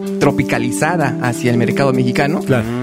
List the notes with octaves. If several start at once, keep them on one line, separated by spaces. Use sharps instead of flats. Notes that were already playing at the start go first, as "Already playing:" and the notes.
Already playing: G3
D4
D4
E3
E3
G3
G3
G3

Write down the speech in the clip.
tropicalizada hacia el mercado mexicano, Claro.